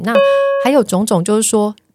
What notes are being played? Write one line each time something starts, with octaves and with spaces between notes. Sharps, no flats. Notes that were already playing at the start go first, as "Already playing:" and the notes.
C#5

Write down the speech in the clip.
那还有种种，就是说。